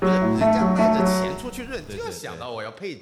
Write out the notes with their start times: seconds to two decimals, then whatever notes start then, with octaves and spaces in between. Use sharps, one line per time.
0.02 F#3
0.21 A2
0.41 A3
0.61 F#3
0.79 A3
0.98 F#3